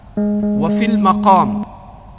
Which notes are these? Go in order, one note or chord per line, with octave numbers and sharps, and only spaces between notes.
G#3
G#3
G#3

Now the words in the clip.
وفي المقام.